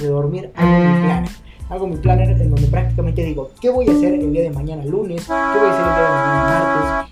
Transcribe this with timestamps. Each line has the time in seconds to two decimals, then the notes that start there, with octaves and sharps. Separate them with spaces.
0.56 F3
2.05 A#1
3.88 D4
5.29 C#4 E4